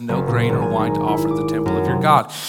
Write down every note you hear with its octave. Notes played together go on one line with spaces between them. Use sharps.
F#1
A#2
G#1
G#5
D#4
E4
D6
F#2
C3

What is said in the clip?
no grain or wine to offer at the temple of your God.